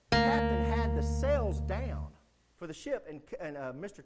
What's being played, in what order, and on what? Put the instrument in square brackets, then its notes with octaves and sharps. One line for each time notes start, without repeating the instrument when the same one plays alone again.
[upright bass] D2 [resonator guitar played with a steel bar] A#3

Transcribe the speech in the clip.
Captain had the sails down for the ship and, and uh, Mr.